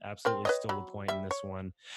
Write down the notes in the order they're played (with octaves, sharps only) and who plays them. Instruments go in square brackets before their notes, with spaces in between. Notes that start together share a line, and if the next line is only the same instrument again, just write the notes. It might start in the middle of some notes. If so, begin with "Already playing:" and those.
[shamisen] C4 A#4 C5
B4 C#5 D#5
F#3 B5
G3 E5
C#5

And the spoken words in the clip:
Absolutely stole a point in this one.